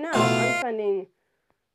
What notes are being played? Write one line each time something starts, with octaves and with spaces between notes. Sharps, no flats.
B2 A3 E4 F4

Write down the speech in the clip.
now, I'm spending